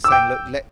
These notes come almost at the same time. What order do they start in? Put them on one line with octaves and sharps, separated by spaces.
E6 D6 G5